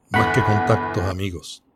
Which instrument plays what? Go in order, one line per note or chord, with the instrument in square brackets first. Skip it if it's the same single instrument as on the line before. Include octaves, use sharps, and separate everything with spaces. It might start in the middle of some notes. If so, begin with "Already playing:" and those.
[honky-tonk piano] G1 E2 [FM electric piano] F#5 B5